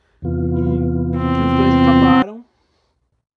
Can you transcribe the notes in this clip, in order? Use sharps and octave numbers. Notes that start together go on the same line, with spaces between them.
E2 C3 E3 B3 F4
C4